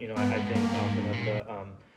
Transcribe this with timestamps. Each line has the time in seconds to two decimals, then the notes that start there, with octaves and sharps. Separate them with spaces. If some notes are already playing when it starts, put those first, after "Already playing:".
0.16 G#2 B3
0.27 G2
0.36 G#2
0.46 G#2
0.55 G2 A#3
0.74 G#2
0.93 G2
1.13 A#2